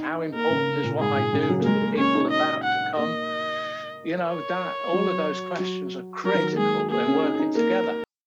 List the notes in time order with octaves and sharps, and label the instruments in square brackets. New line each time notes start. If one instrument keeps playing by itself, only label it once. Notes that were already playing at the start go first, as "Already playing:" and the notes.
Already playing: [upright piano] D#4
[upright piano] A#3 [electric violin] A#4
[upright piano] C#3
A#2
[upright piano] G#2 [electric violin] G#4
[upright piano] A#2
C#3
F#3
A#3
[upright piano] G#3 [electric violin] A#4
[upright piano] A#3
A#3
[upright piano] C#4 [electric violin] C#5
[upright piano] D#4
[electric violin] D#5
F#5
[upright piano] A#3 [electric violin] D#5
[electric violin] C#5
[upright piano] F#3
F#3
[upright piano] F#3 [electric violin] A#4
[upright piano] D#3
F#3
A#3
[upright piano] G#3 [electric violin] G#4
[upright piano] A#3 [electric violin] G#4
[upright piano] C#4
D#4
D#4
[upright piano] A#3 [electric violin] A#4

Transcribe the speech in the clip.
How important is what I do to the people about to come? You know, that all of those questions are critical in working together.